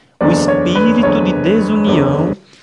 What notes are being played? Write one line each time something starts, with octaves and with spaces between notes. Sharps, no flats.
F#1 E2 D3 D5
C#5
B4
F#1 E2 D3 C#5
F#1 E2 D3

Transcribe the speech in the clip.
o espírito de desunião